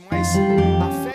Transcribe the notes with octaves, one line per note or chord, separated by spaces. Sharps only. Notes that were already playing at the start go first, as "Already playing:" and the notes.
F2 F4
G3
A4
F2 G4
C#4